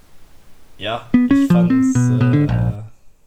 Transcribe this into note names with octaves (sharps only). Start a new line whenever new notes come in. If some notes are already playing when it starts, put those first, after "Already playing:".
B3
C#4
F3
C4
B2
B2
D3
A#1